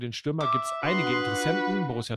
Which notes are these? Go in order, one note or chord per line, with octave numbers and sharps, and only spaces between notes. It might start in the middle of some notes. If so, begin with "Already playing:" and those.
E5 D6
D4 F#4 B4 C6 D#6
D4 F4 F#4